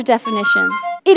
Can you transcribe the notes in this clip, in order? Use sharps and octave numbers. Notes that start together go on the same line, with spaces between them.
C#6
F6
C6
F5